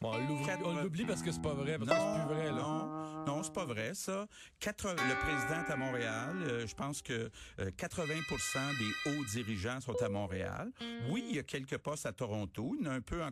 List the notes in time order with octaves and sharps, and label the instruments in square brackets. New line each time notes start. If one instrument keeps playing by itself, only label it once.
[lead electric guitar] D4
E2
[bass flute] D#3 [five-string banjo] E5
[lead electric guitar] C#4 D4 [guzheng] G4 C#5
[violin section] D#6 G6 B6
[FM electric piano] B4
[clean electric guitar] A#3